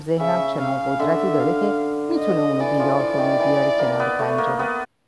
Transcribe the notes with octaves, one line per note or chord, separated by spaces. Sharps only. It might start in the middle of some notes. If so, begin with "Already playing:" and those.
C#3 E5
F5
D3 E5
F5
D#5
E3 D5
F3
E3
D#3
E3
A#3
B3
A3
A#3
B3